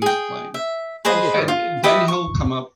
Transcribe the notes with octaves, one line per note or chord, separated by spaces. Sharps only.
G#4 G5
E5
G#4 B4 C5 D#5
F4
G4 B4 D#5 E5
C#6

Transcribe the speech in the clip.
he's playing. I Well, get sure. that. And then he'll come up